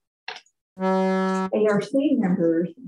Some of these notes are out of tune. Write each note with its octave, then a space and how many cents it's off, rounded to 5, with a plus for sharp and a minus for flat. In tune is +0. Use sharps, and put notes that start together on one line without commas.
F#3 +35